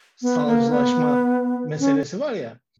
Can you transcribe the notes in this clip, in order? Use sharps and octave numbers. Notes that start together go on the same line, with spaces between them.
B3
A#3
B3
C#4